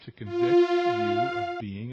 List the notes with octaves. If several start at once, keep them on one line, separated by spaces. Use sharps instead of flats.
F4
F5